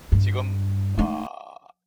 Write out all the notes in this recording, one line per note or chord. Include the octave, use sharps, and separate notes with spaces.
G2
A3 D#4